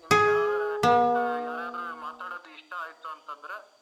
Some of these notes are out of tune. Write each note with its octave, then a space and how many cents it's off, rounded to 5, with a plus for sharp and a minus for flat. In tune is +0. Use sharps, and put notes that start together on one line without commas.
G#4 +10
B3 -45